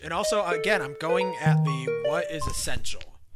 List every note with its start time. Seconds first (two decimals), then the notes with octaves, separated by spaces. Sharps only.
0.23 D#5
0.52 A4
1.09 B4
1.21 A#5
1.46 D#3
1.67 C#6
1.87 A#4
2.04 D5
2.41 C6